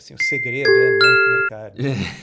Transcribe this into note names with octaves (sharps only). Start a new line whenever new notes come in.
C7
G4 A4 G#6
F6 E7